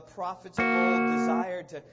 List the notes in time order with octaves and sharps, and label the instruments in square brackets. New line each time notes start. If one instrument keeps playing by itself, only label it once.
[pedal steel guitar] A#3 F#4